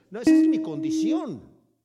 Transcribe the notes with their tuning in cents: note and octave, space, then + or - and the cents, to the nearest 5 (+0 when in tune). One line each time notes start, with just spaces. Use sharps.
D#4 +30